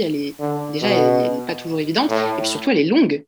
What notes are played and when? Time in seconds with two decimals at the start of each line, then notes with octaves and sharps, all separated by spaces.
0.39 D3
0.82 B2
2.09 A2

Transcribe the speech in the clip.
elle est déjà, elle n'est pas toujours évidente. Et puis surtout, elle est longue.